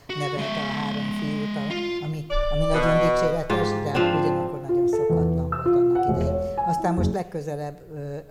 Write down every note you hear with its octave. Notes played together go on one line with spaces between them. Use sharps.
F#4
G#3 E5
F4
D5
B2
G#2 F4 G4
F3 C4 D4
F4
A4
E2
E6
F4
F#5
E1
C#5
G#5
E4
F#1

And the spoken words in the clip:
nevelte a három fiút, ami, ami nagyon dicséretes, de ugyanakkor nagyon szokatlan volt annak idején. Aztán most legközelebb